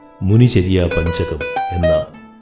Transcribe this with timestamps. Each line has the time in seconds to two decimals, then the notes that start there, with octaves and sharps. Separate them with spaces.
0.91 B4
1.06 B4
1.41 B4
1.56 G5
1.83 D#5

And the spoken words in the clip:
മുനിചര്യ പഞ്ചകം എന്ന